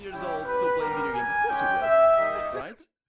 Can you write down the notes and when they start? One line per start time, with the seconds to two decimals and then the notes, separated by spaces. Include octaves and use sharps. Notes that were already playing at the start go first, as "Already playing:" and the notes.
0.11 G3 C#4 E4 G4 G5
0.45 B4
0.80 G3 B3 G4 A#4
1.14 G#5
1.47 G#3 C#4 G4 G5
1.82 E5
2.16 G3 A#3 D#4 G4 D#5